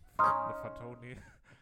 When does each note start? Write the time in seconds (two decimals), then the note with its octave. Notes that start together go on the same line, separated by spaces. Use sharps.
0.19 C#4 D#4 C6 D#6 F6